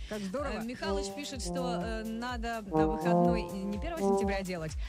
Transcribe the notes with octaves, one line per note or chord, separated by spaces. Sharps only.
G3
F3
D#3
F3
G3